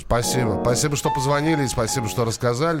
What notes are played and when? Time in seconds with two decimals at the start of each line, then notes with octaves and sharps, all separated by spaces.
0.22 A2 F#3 A#3 D#4 G#5
1.05 A5
1.47 G#5
1.88 F#2 G#5